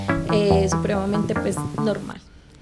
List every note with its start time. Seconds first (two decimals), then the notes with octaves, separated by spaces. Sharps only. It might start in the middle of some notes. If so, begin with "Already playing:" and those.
Already playing: G2
0.08 E3 C#4 E4
0.29 E3
0.51 E2
0.72 E3
0.94 E2
1.14 E3
1.36 F2 A#3 D4
1.57 D3
1.78 D3